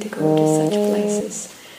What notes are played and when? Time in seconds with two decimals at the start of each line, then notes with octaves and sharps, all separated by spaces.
0.20 D#3
0.70 G#3